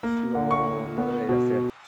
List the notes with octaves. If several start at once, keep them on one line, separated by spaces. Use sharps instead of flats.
A#3
D3
C#6
D3
B3
B2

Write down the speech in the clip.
No, no debería ser.